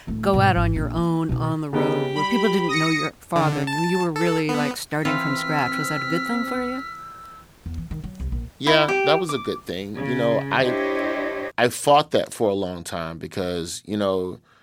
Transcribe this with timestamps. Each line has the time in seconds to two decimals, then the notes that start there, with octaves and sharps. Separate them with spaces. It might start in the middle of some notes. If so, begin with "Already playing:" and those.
0.07 D1 A3
0.33 G#2 B2
0.56 G#1
0.76 A#1 D4
0.98 A#3
1.29 B2 D#4
1.73 C#3 B3 D#4 G4
2.15 G3 B5
2.68 D#6 A#6 C#7
3.36 D3
3.67 A5
4.16 A4
4.49 B3
5.05 E3 C4 F4 E6 F6 B6
7.66 E2
7.78 E3
7.91 D#3
8.04 F#3
8.20 C2
8.32 A#1
8.67 E4
8.88 G4
9.29 D6
9.97 C#3
10.60 D4 E4 G4 C5 C#5 D#5